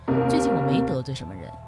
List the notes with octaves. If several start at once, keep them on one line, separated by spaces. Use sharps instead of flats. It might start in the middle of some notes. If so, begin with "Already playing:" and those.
D#2 C3 A#4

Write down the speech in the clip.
最近我没得罪什么人，